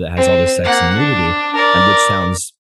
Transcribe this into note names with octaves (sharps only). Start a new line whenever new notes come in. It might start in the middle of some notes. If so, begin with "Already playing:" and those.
C4
A#3 F#5
D4
A#4 D5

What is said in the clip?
that has all this sex and nudity, and which sounds